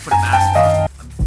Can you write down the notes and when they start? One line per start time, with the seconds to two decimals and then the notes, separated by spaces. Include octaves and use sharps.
0.11 F#2 G#5 A#5
0.33 F#2 G5 A5
0.55 D#3 D#5 F5